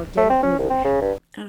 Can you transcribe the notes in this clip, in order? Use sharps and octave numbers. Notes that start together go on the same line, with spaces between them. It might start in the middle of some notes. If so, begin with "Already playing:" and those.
A3
C4
C#4
C2
C4
C#3
G2